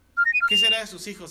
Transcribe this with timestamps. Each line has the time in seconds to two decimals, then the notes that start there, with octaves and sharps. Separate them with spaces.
0.17 F6
0.25 A#6
0.33 D#7
0.42 F6
0.50 F7